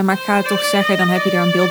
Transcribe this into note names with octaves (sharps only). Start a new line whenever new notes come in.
C5
D5
D#5
D5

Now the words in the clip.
maar ik ga het toch zeggen, dan heb je er een beeld